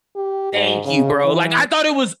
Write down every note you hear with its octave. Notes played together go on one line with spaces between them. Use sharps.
G4
G#2
C#3
E3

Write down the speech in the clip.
Thank you, bro. Like I thought it was.